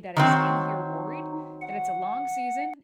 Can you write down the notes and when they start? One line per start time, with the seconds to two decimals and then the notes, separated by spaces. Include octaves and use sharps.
0.16 D#3 F#3 C4 D#4
1.62 F#5